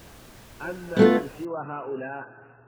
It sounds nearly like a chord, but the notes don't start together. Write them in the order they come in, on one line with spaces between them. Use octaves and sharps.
B3 A3 F4